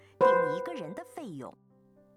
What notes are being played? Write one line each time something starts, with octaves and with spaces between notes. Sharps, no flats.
B4 C5